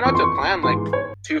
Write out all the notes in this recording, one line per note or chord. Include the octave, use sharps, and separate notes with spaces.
F2 E3 C#6
C6
C#6
G#2 E3 C6
C#5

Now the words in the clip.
not to plan like too